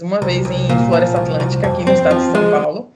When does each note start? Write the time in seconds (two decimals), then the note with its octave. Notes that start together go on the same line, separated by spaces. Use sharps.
0.22 C2
0.45 C2
0.69 A#2
0.93 F3
1.16 C2
1.40 C2
1.64 F2
1.87 C4
2.11 F3
2.35 G#3